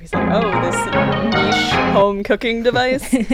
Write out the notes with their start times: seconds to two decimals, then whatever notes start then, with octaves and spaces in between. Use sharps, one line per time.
0.13 F#2 F3 G#3 C4 G#4
0.41 G#4
0.52 A#2 G#3 C4 A#4
0.73 A#4
0.92 F2 C#3 G#3 C4 C#5
1.12 D#5
1.32 G#2 D#3 A#3 F#5
1.52 F#5
1.71 F2 C3 F3 G#3 C4 G#5